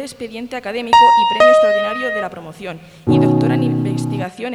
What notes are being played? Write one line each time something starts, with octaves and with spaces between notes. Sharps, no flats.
A#5
D#5
B2 D#3 C#4